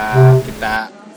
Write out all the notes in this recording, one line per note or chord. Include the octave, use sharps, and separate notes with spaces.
C3